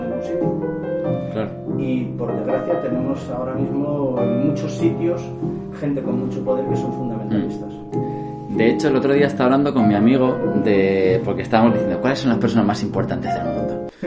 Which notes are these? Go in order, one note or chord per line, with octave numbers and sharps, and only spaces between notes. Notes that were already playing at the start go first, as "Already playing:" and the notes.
Already playing: F2 D3 F3 C5
D5
C5
F2 D#3 G3 G#4
B4
C5
G1 F2 C3 F3 D5
C2 C3 D#3 G3
B1 B2 G#3 D#5
D#5
D#5
F1 D#2 D#3
C2 C3 F3 G#3
B1 B2 G3 D5
F2 C3 F3 G#3
D#2 D#3 G3
B1 B2 G3
G#4
C2 C3 F3 G#4
D#2 D3 F3 G#3
D2 C3 D#3 G#4
D#2 D#3 G3 G#4
G#1 G2 D3
D2 C3 F3 F5
D#5
C5
B4
G1 G2 D#3 G#3 B4
D2 C3 D#3
C2 C3 F3 G#3 C5
C2 B2 G3
D2 C3 G3
F5
D#5
D5
F2 D3 F3 G#3 C5